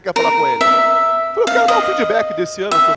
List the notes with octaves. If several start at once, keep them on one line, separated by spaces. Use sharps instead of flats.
A#4
E5
F5
D#5
E5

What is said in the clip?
quer falar com ele? Eu falei, eu quero dar um feedback desse ano que eu